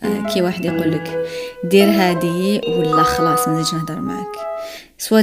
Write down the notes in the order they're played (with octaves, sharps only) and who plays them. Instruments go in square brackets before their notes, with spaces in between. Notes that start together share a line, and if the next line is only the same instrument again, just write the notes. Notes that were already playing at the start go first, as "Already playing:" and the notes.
[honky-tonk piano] G#3
E5
E7
E3
B4
E4
C5
[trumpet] B3 [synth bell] A#4
[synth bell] D#6
[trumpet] G#4
E5